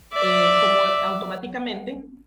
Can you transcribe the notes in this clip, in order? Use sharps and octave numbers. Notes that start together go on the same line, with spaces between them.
D5 E5